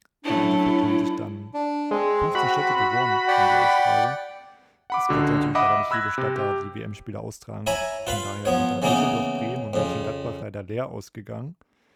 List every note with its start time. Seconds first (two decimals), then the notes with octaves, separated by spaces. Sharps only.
0.25 F#3 A3 C#4 D4 E4
1.54 D4
1.91 G#3 C4
2.35 F#4 B5
3.28 D5 F#5 G5
4.90 F#5 B5 D6
5.09 C#2 D3 F#4
5.55 D#5 E5 F#5 B5 D6 D#6
5.91 B5 E6 F#6 G#6 A#6
6.18 C3
6.36 G4
7.67 E4 C#5 G#5 A#5 B5
8.07 F4 B4 F5 B5
8.45 F3 B3 C#5
8.82 C#3 E3 A#3 B3 C#4 D#4
9.74 F2 C#3